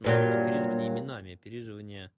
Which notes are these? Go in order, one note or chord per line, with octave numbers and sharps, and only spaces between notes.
G2 A#2 F#3